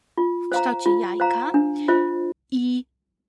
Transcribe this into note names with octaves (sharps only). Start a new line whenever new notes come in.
F4
C5 F5 A#5
F4
C5 F5 A#5
D4
F4 C5 D#5